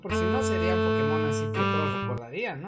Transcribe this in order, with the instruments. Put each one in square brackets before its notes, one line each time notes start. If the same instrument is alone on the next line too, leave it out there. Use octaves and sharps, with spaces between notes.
[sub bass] F2 [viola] A3
[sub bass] F#2
F#2
F2
F#2
G#2
[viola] G3
[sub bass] A2